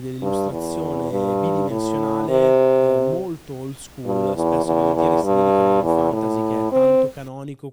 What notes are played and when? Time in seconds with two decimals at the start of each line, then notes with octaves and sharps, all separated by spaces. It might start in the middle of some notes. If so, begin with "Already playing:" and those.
0.22 G2
0.52 E2
1.11 G2
1.70 A2
2.29 C3
4.05 G2
4.36 E2
4.65 E2
4.94 E2
5.24 G2
5.83 E2
6.13 A2
6.72 C4